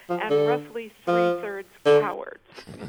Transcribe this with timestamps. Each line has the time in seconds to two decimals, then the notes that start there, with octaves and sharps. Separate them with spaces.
0.10 F3
0.30 D3
1.07 F3
1.86 D3